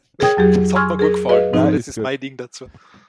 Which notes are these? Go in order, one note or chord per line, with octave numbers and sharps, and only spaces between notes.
G#4 A#4 C#5 G5 D#6 G#6
F2 F#3 G4 G#4
G#5 C6 C#6 E6 F6 G#6
G#4 A#4
F#4 G#4 B4 D#5 F5
G#2 F3 C4 D#4